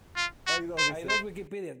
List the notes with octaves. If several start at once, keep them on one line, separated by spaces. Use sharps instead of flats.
F4
F#4
C5
C5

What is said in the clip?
Hay dos, dice. Hay dos Wikipedias.